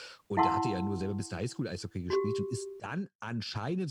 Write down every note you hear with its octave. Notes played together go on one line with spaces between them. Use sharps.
E4 F5 F#5 A5 C6 E6
F#4 G4